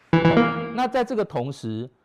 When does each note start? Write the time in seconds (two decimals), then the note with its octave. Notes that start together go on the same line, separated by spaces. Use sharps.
0.13 E3
0.25 E3
0.37 A#3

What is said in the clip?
好，那在这个同时。